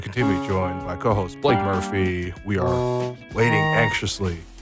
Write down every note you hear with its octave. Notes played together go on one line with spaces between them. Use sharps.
C#3 C#4
C#4
G3 A#3 D4 F5
B2
D#3 A#5